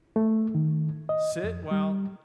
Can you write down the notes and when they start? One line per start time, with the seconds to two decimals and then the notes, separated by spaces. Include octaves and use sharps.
0.16 A3
0.55 D#3
1.09 D#5
1.44 F2
1.71 G3